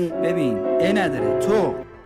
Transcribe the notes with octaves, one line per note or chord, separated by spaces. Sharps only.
F#3 C#4 E4
C4 D#4 F#4 C5 E5
C3 F#3 C4 E4 G#4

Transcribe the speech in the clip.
ببین ای نداره. تو